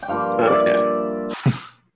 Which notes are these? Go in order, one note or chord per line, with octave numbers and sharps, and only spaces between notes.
G5
G2 F3 A#3 F5
D5
E5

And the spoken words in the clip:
Uh, yeah.